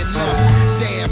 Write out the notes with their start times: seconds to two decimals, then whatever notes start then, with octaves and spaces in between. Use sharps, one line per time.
0.15 D#3
0.26 D3
0.38 A2